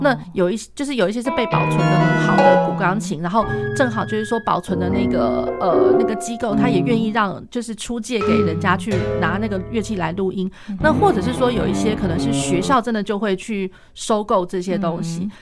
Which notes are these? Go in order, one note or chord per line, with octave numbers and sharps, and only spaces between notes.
E4
D#2 D#3 B4
F4 C#6 F6
F4 B4 E5 B5
C#5 G#5
A2 C3 G#4 G5 G#6
F#1
B1 C7
C5 F5
B3 C4 D4 F#4 G4 B4
F5
C#3
G2 G#4
D1 A2 E3 G#3 C5
G1
D#3
F2
E3
C3
C2
G2
E2
F#1
C#3
C#3
F2